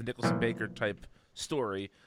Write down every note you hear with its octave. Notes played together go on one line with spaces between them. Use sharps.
B1 A#2 E3 F3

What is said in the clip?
a Nicholson Baker type story.